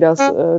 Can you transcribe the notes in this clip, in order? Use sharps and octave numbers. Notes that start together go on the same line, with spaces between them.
C#4